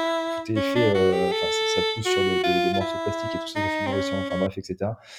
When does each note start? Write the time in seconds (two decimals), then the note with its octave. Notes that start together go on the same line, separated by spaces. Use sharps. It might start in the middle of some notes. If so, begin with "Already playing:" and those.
Already playing: E4
0.56 C#4
0.75 D4
0.94 F#4
1.12 G4
1.32 A4
2.06 F#4
2.44 F4
2.74 F4
2.81 E4
3.56 D#4
3.86 C4
3.92 C#4
4.30 C#4